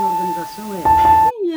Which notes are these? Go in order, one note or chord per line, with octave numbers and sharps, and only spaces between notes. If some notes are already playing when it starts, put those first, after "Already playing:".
Already playing: A5
A5
A5